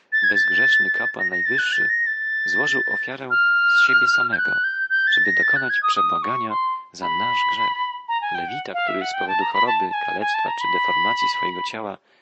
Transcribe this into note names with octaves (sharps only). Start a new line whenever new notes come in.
A6
G#6
A6
A#6
A#6
A6
F#6
A6
A#6
A6
F6
G6
F#6
G6
G6
A6
A#6
A6
F#6
G#6
D#6
D#6
C#6
C6
B5
A#5
G#5
G5
F#5
F5
E5
F#5
G5
A5
A#5
B5
A5
A5
G#5
G#5
A5
A#5
B5